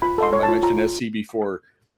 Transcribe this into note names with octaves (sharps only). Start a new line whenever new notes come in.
F4 B5
A4 C6
C#5
A5
F4
F4 A#5
F4